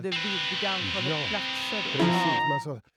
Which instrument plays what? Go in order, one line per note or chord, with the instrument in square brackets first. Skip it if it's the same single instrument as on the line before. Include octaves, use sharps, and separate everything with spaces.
[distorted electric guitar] C4 B4
[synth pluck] F3 E4 [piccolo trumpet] A#5